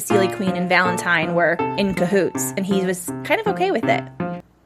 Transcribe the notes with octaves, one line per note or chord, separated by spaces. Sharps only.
A#2 F4
F3
A#2 A4
F3
C3 A4
F3
C3
F3
C3
F3
C3
F3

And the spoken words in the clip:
Seelie Queen and Valentine were in cahoots and he was kind of okay with it.